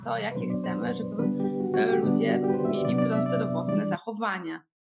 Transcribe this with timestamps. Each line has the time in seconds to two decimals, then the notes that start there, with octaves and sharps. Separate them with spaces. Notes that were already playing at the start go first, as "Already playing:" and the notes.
Already playing: C3 E3 G3
0.31 B4
0.36 B2 F#3 B3 D4 C5
0.50 D5
0.64 C5
0.78 B4
1.19 D3 G3 B3 D4 B4
1.40 G4
1.60 F#4
1.74 F#4
1.88 G4
2.02 D3 G3 B3 D4 D5
2.16 G4
2.29 F#4
2.44 G4
2.49 B4
2.54 C5
2.65 E5
2.74 D5
2.85 C3 F#3 B3 D4 D5
2.98 D5
3.12 E5
3.26 D5
3.68 E3 G3 D4 D5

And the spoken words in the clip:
to, jakie chcemy, żeby e, ludzie mieli prozdrowotne zachowania.